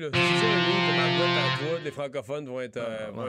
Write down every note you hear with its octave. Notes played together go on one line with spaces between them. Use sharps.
C3 F3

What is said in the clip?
Là. Si tu dis un livre de Margaret Atwood, les francophones vont être, euh, Ah, vont